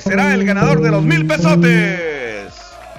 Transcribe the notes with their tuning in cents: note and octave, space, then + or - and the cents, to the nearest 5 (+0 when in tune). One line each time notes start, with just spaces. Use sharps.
G3 -10
D#3 +10
F3 -35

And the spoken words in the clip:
será el ganador de los mil pesotes.